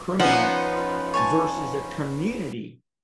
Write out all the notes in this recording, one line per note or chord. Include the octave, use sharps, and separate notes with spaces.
F3 B3 C#4 D#4 F#5
C#5 G#5 A5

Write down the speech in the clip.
criminal versus a community